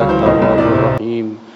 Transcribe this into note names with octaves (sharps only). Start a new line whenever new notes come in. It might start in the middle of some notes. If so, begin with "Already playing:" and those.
Already playing: D2 C#3 G3 C#5 F5
E3 C5
C2 D#5
C2
C3 D5
C3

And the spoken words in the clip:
التواب الرحيم.